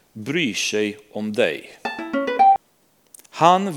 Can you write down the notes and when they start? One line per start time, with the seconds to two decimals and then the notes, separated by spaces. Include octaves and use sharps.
1.85 A5
1.98 E4
2.13 C#4
2.27 B4
2.39 G5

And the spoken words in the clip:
bryr sig om dig. Han